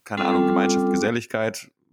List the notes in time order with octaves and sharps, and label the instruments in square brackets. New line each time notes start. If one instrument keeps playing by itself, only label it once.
[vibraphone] G3 C4 C#4 F4 A4 D6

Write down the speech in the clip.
Keine Ahnung, Gemeinschaft, Geselligkeit,